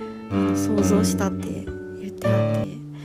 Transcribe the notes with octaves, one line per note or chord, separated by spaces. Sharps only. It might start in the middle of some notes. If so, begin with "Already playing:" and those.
Already playing: A4
G2
F#2
A2 D5